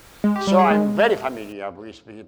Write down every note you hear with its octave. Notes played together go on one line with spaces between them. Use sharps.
G#3
G4
G3
G#4
G#3